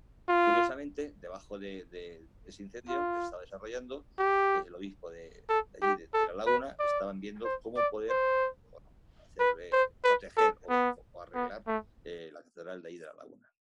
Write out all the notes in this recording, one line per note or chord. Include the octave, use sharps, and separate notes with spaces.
F4
F4
G4
A4
G4
A4
B4
D5
C5
D5
C5
B4
C5
B4
A4
B3
B3
A3